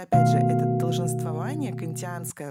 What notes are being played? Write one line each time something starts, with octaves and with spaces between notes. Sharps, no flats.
B2 D#3 A3 F5